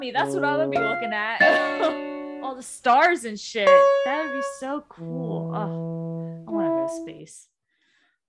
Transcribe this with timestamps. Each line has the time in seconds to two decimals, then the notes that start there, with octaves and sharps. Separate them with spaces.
0.16 C#3
0.76 F5
1.40 D4 F#4 C#5 D#5 F5 G5 A6
3.67 C#5
5.00 E3
6.50 E4